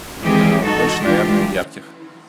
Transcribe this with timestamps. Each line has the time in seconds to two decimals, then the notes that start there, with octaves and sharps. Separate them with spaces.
0.22 D#3 E3 G#3 C4 G4 G#4
0.64 D#4 F#4 A4
1.04 E3 G#3 D4 F4 G4